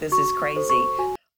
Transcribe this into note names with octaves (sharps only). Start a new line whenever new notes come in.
F#4 C#6
A4 C5
C#6
F#4 G#5